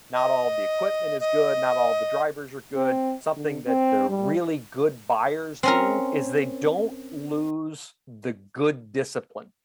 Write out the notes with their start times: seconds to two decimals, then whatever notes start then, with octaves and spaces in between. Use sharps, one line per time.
0.13 D#5
1.20 D#5
2.76 C4
3.36 D3
3.67 C4
4.09 G3
5.63 C4 C#4 A#4